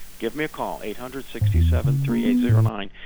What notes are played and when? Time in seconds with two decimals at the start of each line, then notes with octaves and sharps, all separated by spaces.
1.41 G#2
1.54 E2
1.84 C#3
2.09 A#3
2.26 B3
2.49 A2